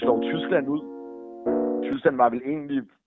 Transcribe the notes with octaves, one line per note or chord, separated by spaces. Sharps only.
A#3 C#4 F4 A#4
A#3 D4 F#4 B4 E5